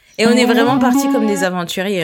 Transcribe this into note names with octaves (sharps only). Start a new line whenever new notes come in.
A3
B3
C#4
B3
C#4